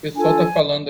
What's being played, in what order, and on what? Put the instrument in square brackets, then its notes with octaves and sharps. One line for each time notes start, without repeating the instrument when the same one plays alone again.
[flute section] D4 F4 A4 G#5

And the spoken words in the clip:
pessoal está falando